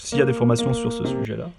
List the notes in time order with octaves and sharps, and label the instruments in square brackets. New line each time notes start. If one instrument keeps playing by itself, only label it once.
[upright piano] A#3
A#3
C3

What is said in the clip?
s'il y a des formations sur ce sujet-là.